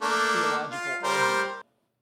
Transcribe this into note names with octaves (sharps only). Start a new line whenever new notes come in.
A3 A#3 D4
F4 F5
G3 A#4 C5